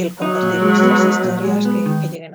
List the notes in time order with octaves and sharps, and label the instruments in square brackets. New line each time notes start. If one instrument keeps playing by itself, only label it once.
[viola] F#3 [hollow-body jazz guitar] D#4
[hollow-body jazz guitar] A#2
G#3
B3
D#4
A#2
G#3
B3
D#3